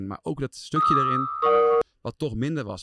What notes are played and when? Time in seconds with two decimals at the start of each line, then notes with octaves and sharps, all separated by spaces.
0.76 D#6
0.82 D6 E6
1.42 A#4 D5 F#5 C#6 D#6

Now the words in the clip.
Maar ook dat stukje erin, wat toch minder was.